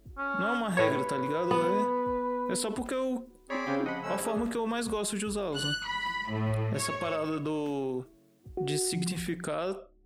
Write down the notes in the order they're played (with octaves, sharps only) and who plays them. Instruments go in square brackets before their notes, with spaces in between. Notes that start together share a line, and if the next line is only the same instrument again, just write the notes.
[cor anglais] C#4
[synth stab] A2 C#5 [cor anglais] B4
[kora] B3
[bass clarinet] C4 [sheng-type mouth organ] G#4 D5 B5 [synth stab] C#5
[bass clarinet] C#3 [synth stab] C4 C#4 G4
[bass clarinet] F3 [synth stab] D#5 B5 [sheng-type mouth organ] F#5
[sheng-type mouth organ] A3 C#4 E6
[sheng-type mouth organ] D4 [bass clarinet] G#4
[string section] F#6
B5
A2
C#5
[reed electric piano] F#4
F3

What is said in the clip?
Não é uma regra, tá ligado? É, é só porque eu. A forma que eu mais gosto de usá-los, né? Essa parada do. De significar